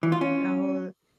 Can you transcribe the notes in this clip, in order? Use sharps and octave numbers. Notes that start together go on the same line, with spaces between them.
E3
F4
C#4